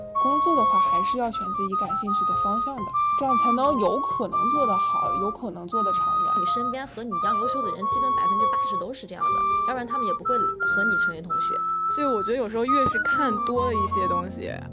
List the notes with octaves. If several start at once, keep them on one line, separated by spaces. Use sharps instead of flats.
C#6
E6
D#6
D6
D#6
E6
D#6
D6
D6
C#6
C6
C#6
D6
D#6
D6
D#6
D6
D#6
D6
C#6
D6
D6
E6
F6
E6
D#6
F#6
F6
E6
D#6
D6
C6
C#6
C#6